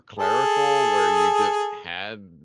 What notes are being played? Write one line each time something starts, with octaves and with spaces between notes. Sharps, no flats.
G#4 A4